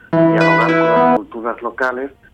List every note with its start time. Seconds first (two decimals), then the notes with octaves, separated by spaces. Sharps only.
0.13 E3
0.41 B4
0.68 E4
0.96 B3